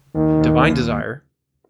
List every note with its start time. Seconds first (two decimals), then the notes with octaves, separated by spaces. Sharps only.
0.15 D#2 D#3
0.41 D#2
0.66 D#2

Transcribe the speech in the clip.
divine desire